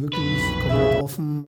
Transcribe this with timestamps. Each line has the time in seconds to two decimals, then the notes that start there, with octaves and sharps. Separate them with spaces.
0.13 B1 F2 A#2 B4
0.69 D#2 C#3 E5